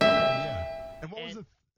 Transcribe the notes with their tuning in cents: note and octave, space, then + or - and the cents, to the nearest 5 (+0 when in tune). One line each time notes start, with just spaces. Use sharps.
E5 +0 G5 +40